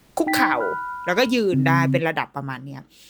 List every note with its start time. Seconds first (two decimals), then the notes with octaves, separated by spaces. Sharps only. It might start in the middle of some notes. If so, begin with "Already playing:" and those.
0.27 D#4 G5 B6
0.60 B5 F6 F#6
1.52 C#3 C4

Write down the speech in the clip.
คุกเข่าแล้วก็ยืนได้เป็นระดับประมาณเนี้ย